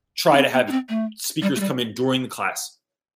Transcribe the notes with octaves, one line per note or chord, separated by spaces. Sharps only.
D#4
C4
B3
D#4
C4
A3
G3
A3
G3